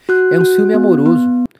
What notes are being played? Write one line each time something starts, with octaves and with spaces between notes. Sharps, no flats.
F#4 F#6
F#4
B3
B3